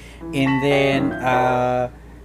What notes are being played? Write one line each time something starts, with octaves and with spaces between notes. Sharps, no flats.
E3
A5 C#6 A#6 B6 E7 F#7
G4 G#4 C#5 D5 E5
F#2 D#3
A1 F4 E5 G6
F#4 A#4 D5 D#5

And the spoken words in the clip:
And then uh,